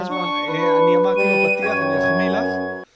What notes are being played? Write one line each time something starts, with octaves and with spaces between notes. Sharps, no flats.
D4 C#6
B4 C#6
G3 D#7
F#2 C#5 G5 G#6